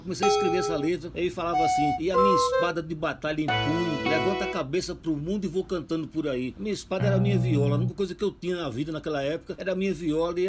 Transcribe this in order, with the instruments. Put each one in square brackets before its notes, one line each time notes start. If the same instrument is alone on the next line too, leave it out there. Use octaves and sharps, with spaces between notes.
[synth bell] G#4 G5 E6
[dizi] F#5
[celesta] B4 E6 [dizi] C6
[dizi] C5
[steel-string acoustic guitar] A2 [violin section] B4 E5 [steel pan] F#5
[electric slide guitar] F#4
[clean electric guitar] B1